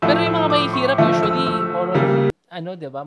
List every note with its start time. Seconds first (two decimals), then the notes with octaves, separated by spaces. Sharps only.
0.02 A2 F3 A3 E6
0.26 E6
0.50 D6
0.74 C#6
0.98 D3 F3 A3
1.23 E6
1.46 E6
1.94 C#3 G3 A#3